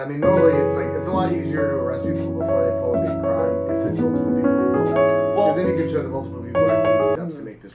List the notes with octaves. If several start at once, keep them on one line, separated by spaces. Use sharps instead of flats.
F#2 C#3 E3 C#5
B4
G#4
F#2 E3
C#5
F#2 E3
E5
C#5
F#2 E3 E5
E5
C#5
B4
E4
G#2 E3
B3
C#4
B3
C#4
F#4
G#2 E3 G#4
E5
C#5
F#2 E3 B4
G#2 E3 C#5
E5
C#5
G#4